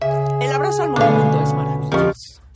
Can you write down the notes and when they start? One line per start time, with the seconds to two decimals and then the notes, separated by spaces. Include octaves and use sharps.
0.01 C#3 G#4 E5
0.96 B2 D3 A3 B3 C#4 D4 A4 F5
1.92 F2 C#4 F4 G4 A#4